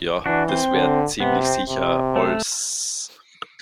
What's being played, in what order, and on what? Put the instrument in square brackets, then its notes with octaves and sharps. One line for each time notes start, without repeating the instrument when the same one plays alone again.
[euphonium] E3 [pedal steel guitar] D4 F#4
[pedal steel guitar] C4
[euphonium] D3
[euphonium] C3 [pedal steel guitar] B3
[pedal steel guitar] C4
[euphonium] C3
[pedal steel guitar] A3